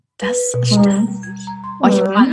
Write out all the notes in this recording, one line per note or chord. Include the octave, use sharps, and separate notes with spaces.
B4
B2
A#5
G3
G#6
A#5
C6
B4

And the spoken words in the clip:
Das stimmt. Mhm. Oh, ich habe mal mhm.